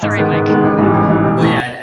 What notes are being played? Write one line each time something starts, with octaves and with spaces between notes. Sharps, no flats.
G#2
D#3 G#3 B3
G#2
D#3 G#3 B3
A1
G#2 E3 G3
A1
G#2 E3 G3
B1
A2 F3